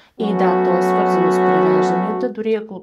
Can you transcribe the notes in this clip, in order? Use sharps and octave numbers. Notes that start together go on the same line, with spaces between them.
F#3 A3 B3 C#4 F#4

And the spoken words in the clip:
и да, то е свързано с преражданията. Дори ако